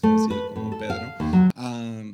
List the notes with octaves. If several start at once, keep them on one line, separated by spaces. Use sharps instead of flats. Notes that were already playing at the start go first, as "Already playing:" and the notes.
A3
B4
A2
A4
F5
D#2
F#3